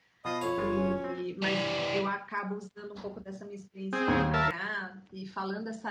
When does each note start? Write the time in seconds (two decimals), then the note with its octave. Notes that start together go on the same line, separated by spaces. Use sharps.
0.25 B2 F4 C5 D#5 B5 D#6
0.41 F2 C#5 F5
0.58 G1 G#3 F4
0.75 C#4
1.04 C4
1.42 E3 G3
3.93 C4 G#4
4.08 D#2
4.34 A#4 E5 A5